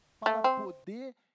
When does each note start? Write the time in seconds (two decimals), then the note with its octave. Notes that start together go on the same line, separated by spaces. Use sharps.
0.26 A3
0.44 C4